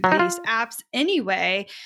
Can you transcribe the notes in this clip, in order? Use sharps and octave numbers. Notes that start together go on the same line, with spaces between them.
F#3
D#4
F4